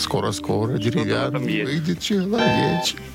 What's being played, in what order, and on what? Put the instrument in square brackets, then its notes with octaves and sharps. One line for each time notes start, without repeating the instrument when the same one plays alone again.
[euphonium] D4 [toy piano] G4
[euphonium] A#2 [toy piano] F#4 B4 D#5 [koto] G5 [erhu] A5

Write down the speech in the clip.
Скоро-скоро деревянный выйдет человечек.